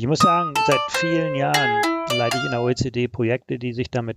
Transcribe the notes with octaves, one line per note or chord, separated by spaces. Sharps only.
D#6
A4
D5
C5
G#4
E4
D5
F5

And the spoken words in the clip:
Ich muss sagen, seit vielen Jahren leite ich in der OECD Projekte, die sich damit